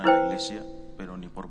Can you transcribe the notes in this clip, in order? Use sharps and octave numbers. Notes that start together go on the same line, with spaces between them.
E4 B4 C5 G5